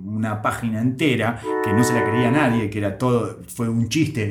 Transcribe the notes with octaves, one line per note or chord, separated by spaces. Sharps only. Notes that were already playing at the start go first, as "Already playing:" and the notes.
D#4 F#4 A4 B5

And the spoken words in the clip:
una página entera, que no se la creía nadie, que era todo, fue un chiste